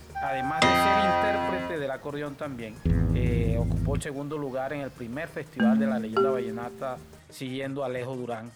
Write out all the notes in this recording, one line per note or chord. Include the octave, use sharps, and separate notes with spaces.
G5
F2 D#5 C7
G#1 E2
A3
G4